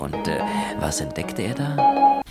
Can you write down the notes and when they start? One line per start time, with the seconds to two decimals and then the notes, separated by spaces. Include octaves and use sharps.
0.13 G#3 A#4
0.40 G#3 A#5
0.69 D#4
0.95 D#4
1.23 F#3
1.50 C#4
1.78 C#4 G#5
1.96 G#5
2.05 C#4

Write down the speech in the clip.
und äh, was entdeckte er da?